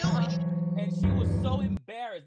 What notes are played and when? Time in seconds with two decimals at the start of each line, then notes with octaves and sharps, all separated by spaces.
0.04 E3 F#3
1.03 E2 G2 F#3